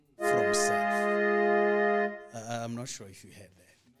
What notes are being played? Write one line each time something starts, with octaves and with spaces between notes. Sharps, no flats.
G#3 F4 D#5